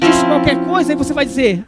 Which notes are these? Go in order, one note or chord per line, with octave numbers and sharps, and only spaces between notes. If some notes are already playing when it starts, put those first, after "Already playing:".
F3 C4 C#4 E4